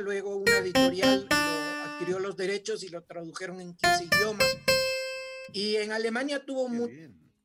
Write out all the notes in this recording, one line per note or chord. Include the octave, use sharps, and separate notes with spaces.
A#4
C4
C4
D4
F4
D5
C5
C5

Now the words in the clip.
Luego una editorial lo adquirió los derechos y lo tradujeron en 15 idiomas. Y en Alemania tuvo mucho